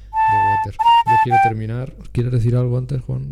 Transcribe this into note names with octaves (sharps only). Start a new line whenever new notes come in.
A5
A5
A#5
A5
G5